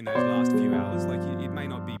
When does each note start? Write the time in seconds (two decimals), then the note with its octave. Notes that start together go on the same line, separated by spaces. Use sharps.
0.07 C#5
0.15 B2 C5 D5
0.35 B3
0.54 G#3
0.72 G2
0.92 F3